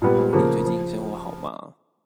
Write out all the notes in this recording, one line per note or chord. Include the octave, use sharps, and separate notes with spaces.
A#2 G3 B3
C#3 F3 A#3
F3